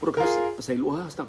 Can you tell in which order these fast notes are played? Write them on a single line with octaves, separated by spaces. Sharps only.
A#4 F4 G#4